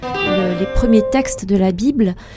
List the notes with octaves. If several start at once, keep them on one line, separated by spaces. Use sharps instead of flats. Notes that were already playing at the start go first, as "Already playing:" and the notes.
B3
G4
D4
A#3
C4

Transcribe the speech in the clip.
le- les premiers textes de la Bible,